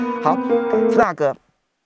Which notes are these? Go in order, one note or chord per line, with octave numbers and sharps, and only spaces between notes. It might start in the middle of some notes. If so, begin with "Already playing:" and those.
Already playing: A#3 B3
C4
A#3
A3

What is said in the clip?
好，苏大哥，